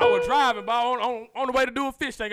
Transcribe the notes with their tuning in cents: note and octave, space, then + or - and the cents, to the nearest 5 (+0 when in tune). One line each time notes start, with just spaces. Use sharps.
B4 -30